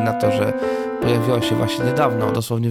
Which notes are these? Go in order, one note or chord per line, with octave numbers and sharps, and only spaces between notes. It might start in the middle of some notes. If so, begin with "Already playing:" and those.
Already playing: B3 F5
C4 C5
C4 A4
D4 F4
D4 E4
C4 B4
A3 C4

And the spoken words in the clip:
na to, że pojawiła się właśnie niedawno, dosłownie